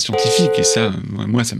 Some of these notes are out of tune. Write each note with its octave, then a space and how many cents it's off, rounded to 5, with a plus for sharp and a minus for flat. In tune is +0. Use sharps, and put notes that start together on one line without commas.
A4 +0 C5 +0 F#5 +0